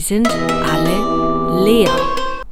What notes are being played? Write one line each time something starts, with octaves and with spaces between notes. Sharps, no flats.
E5
E2 C3 E3 D#5
E5
D#5
D5
C5
C#5
C5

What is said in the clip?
sind alle leer.